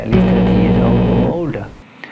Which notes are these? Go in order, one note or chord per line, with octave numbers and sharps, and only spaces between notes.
A#1 F#3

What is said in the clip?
at least 30 years old or older.